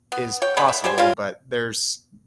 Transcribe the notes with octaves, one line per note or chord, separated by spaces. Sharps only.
B3
C#5 G5
D3 G#3 B3 B5
E5
D3 G4 C5 G#5
G3 C4 C#4 F4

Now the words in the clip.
is possible, but there's